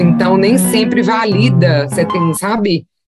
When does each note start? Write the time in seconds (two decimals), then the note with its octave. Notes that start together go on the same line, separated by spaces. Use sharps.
0.01 D#2
0.47 F#3
0.64 B3
1.32 C3
1.92 G#2
2.10 C6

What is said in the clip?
Então, nem sempre valida, você tem, sabe?